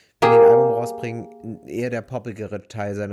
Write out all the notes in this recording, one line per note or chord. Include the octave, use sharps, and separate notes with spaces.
A#3 G4 G#4